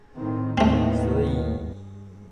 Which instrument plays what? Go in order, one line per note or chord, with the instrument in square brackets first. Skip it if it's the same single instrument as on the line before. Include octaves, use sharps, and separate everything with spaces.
[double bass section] A2 D#3 C4
[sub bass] D#2 [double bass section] A2 D#3 B3 [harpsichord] A3 C4